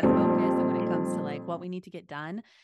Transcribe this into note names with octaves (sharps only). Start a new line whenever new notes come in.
F2 A#2 G3 A3 C4 D#4